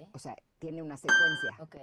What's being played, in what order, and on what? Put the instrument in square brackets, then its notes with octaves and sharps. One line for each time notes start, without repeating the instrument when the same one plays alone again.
[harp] G6